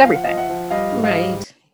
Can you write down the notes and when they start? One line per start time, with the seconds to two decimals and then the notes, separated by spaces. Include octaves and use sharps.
0.05 F3 F5
0.15 F#5
0.24 F3 D#5 F5
0.37 E5 F#5
0.49 F3
0.70 G3 D#5 F5
0.92 G#2
1.04 D#5 F5
1.15 G3